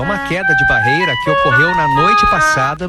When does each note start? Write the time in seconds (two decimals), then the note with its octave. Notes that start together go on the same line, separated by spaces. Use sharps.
0.01 C#4
0.41 G5
0.82 G#5
1.00 B5
1.26 C#5
1.51 D4
1.68 A#5
1.96 G#4
2.34 D#4
2.54 G#4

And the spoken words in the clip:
uma queda de barreira que ocorreu na noite passada